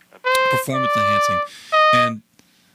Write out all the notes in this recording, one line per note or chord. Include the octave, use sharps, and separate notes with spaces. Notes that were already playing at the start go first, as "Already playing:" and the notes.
C5
D5
D#5